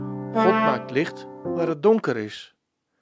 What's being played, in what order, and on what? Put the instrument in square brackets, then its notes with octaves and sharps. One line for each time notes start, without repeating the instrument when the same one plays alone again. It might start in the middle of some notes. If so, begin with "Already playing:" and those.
Already playing: [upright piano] C3 G3 D4
[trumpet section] A3
[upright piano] F3 C4 F4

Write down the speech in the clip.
God maakt licht waar het donker is.